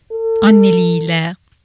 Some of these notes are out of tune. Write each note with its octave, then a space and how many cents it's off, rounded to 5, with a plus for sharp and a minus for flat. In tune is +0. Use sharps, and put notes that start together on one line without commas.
A4 +35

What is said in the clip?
anneliğiyle,